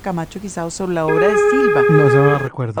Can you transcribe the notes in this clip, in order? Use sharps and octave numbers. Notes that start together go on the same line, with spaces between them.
G#4